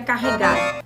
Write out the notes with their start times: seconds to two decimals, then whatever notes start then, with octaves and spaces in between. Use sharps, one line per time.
0.23 F2 A3 D#5 A#5 F6
0.42 D2 C4 D5 D#5 A5 D6
0.54 D5 F5 C#6 D#6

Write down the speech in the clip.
carregar